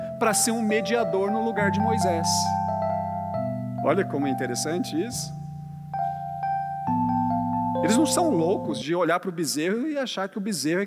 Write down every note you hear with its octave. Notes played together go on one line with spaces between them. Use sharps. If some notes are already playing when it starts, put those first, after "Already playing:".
Already playing: F2 C3 F3 A3 E5
G5
D5
E5
G5
G2 E3 G3 A5
G5
F5
A5
G5
E5
E5
F5
F5
B2 G3 B3 E5
F5
G5
G1 F2 D3 F3
G5
F5
G5
B1 A2 F3 B3 A5
G5
F5
A5
C5
D3 A3